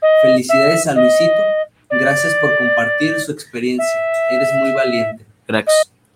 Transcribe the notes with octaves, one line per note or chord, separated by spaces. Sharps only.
D#5
E5
D#5
D5
E5
D#5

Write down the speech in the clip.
Felicidades a Luisito. Gracias por compartir su experiencia. Eres muy valiente. Gracias.